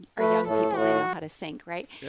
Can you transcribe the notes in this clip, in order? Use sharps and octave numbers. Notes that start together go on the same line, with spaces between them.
A3 B4
A2 A4
A2 F#4